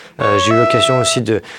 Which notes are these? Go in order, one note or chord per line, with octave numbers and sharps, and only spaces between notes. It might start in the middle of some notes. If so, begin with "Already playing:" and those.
C#5
E5